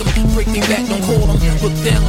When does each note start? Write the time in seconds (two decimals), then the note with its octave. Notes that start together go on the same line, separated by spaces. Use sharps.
0.16 A3
0.47 A3
0.57 G#3
0.67 A3
0.78 B3
0.88 A3
0.99 F#3
1.09 D#3
1.25 D#3
1.41 E3
1.50 D#3
1.61 D#3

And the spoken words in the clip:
them, break their back, don't call them. Look down